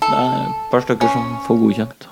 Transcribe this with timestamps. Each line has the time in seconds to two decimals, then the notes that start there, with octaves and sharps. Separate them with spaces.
0.02 A4
1.01 C#4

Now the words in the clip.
Det er et par stykker som får godkjent.